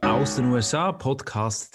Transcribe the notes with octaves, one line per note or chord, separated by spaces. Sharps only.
C#2 D#3 C#4 F#4 D#6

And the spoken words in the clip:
aus den USA, Podcast,